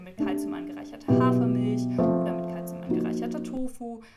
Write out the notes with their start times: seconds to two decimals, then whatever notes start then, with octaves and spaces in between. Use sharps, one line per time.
0.18 A3 D4 G4
1.08 B2 F#3 B3 E4 G4
1.98 F3 A3 C4
2.89 F3 A#3 D#4 F#4